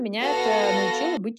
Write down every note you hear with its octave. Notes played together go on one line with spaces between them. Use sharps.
B3 F#4 A4 F5 A#6